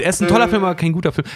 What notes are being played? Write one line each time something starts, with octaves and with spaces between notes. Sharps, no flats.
F3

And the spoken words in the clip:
Er ist ein toller Film, aber kein guter Film.